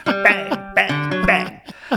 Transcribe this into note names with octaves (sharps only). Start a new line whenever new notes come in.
G3
D3
F#3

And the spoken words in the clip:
bang, bang, bang,